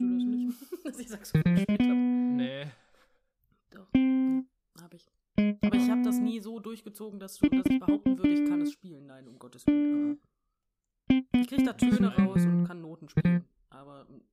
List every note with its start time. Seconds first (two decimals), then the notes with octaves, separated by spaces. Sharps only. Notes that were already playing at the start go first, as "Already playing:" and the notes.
Already playing: B3
1.35 D#3
1.46 F3
1.57 G3
1.69 G#3
1.80 B3
3.95 C4
5.38 G#3
5.63 G#3
5.73 B3
7.43 D4
7.52 C4
7.66 D4
7.70 C4
7.88 D4
8.06 C4
8.24 D4
9.68 D4
11.10 C4
11.34 B3
11.58 C4
11.82 B3
11.92 G#3
12.00 G3
12.18 G3
12.36 F3
13.17 D#3
13.25 F3